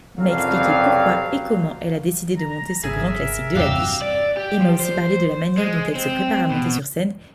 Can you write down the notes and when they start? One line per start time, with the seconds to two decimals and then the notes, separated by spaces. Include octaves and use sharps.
0.19 F#1 C2 F2 F#3 G3 F5
2.37 A#5
2.83 G#1 G#4 A#4 E5
3.55 E2 G2 C3 F#4 D5 F5 G5 E6
4.02 D5
4.37 G4
4.60 F3
4.80 C5
5.57 G#3
5.95 C4
6.50 B2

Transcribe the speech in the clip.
m'a expliqué pourquoi et comment elle a décidé de monter ce grand classique de la biche, et m'a aussi parlé de la manière dont elle se prépare à monter sur scène,